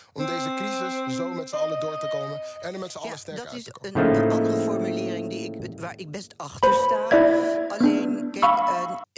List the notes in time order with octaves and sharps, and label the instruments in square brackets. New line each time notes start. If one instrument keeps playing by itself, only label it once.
[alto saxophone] C4
D#5
[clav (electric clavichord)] A2 C#3 F3 A3 A#3 D#4
[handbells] C5 B5
E4 D5 E5 G#6
B3 D4
F5 B5 C#6 E6